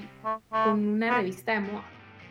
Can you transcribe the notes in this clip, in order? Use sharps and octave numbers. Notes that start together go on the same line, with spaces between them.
A3
A3
B3